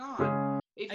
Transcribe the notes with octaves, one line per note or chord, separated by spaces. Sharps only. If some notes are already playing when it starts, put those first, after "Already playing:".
C#3 G#3 C#4 G#4